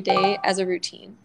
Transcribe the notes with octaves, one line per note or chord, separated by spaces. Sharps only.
G5
D6
G5